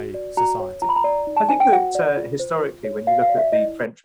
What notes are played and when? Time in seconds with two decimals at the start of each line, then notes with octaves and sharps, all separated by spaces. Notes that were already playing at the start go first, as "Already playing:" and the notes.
Already playing: F#4
0.14 D5
0.37 F#4 A#5
0.60 C#5
0.82 F4 A#5
0.89 B5
0.96 A#5
1.04 D5
1.27 D#4
1.37 A5
1.49 C5 G#5
1.60 G5
1.72 F#4 F#5
1.95 D5
2.17 F4
2.39 C5
2.62 F4
2.84 C#5
3.07 F#4 F5
3.22 F5
3.29 D5
3.37 E5
3.52 E4 D#5